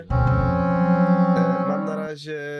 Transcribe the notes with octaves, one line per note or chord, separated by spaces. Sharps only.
B2 D3 C4 C#4
F2 F3
F#3
G3